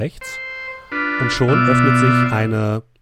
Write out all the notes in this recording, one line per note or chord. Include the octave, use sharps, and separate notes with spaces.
C5
D4 F4 B4
B2 F4 D5 E5